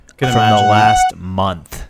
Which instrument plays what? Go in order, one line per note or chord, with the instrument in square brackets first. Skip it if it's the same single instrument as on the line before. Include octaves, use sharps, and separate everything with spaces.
[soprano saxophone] F#5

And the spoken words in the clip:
Can from imagine. the that. last month.